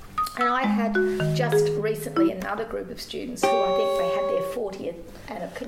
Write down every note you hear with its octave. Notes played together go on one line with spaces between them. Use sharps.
D#6
E6
G#3
F#4
D#3
G#4
E4
G4 C#5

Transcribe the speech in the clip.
And I had just recently another group of students who I think they had their 40th and can